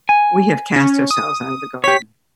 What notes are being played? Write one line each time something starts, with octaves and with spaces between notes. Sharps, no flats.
G#5
C#4
D#6
G4 C#5 B6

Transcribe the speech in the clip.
we have cast ourselves out of the garden